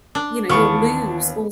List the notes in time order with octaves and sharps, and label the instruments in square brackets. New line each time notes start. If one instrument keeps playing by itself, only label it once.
[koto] D4
[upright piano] D#2 E3 [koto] B3 [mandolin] D4 C#6 F6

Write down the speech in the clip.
you know, you'll lose all